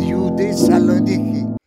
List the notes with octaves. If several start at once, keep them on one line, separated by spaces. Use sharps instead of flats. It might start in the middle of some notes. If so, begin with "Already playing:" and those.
Already playing: F1 F2
A2 E3 B3 D4 F4